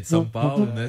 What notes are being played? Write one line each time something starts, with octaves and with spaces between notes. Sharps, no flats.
E3
D3
G#3